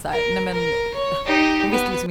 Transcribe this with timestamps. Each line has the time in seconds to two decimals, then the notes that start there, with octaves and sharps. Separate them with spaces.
0.11 A#4
0.51 A#4
0.93 C#5
1.26 D#4 G4
1.72 B3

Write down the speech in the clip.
så här, nej men hon visste liksom